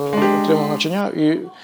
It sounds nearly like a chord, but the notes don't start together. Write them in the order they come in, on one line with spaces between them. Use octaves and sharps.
G#3 D4 G4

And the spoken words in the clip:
отримав навчання і